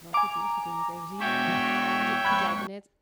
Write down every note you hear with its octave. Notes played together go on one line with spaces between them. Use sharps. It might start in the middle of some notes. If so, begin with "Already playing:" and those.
G#5 A#5 D6
B2 G#3 F#4 C#5 E5 G5
F2 G#2 B5 C#6 F#6 G#6